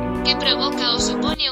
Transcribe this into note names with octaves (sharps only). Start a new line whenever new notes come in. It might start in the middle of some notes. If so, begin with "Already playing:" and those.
Already playing: F#3 B3 D4
D#3 G#3 B3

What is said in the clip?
que provoca o supone